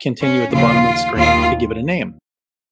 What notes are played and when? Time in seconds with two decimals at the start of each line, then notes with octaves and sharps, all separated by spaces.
0.21 C#4
0.52 D#2 C#3 F3 F4
1.15 D#2 D#3 F4